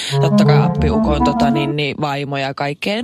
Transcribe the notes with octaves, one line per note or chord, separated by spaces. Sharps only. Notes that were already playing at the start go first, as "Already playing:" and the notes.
C#3
G#3
D3
F3
D#2
A3
C2
B3
A#3
E4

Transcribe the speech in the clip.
totta kai appiukon tota, niin, niin, vaimo ja kaikkea.